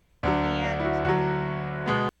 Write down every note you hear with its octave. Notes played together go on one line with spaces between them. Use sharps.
D2 D3 F#3 D4
D4
E4
F#4
D2 D3 F#3 F#4
B2 G#3 B3